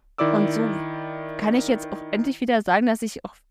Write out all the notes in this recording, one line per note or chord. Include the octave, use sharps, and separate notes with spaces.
D#3 E4 D5 D6 E6